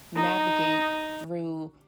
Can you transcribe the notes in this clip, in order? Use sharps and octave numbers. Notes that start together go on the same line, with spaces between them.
D#4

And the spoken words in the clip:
navigate through,